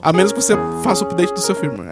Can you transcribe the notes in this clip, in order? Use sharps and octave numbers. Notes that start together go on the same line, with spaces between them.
G#4
C#4 A#4
E2 G#4
C#4 G#4
C#4 G#4
A#4
C#4